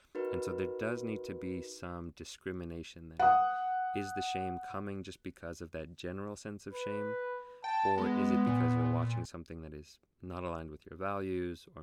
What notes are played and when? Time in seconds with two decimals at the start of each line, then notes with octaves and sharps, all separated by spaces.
0.15 D#4 F#4 A#4 B4
3.19 F#5 D#6
6.73 B4
7.64 G5 A5
7.98 G#3 B3
8.47 A#2